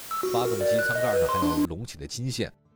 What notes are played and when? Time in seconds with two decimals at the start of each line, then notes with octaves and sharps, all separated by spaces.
0.11 E6
0.23 F#4
0.45 A#4
0.61 D5
0.79 F#6
0.95 D#5
1.13 B4
1.29 C6
1.42 D4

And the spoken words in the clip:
发动机舱盖呢还有隆起的金线，